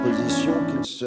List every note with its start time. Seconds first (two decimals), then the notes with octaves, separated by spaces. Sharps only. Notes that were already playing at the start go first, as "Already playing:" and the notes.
Already playing: A2 C#4 E4
0.11 D4
0.20 E3
0.29 C#4
0.48 E3 D4